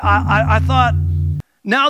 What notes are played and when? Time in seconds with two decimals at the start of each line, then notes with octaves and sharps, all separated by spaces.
0.03 F2 D4
0.13 C4
0.24 D3 A#3
0.35 C4
0.45 F2
0.66 D3
0.87 F2
1.09 D3